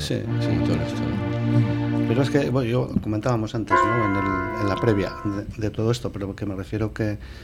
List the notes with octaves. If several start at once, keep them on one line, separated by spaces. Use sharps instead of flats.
A#2 D4
E4 F4 B4 C5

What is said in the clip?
Sí, sí, a todo el Estado. Mm. Pero es que, bueno, yo comentábamos antes, ¿no? En, el, en la previa de, todo esto, pero que me refiero que,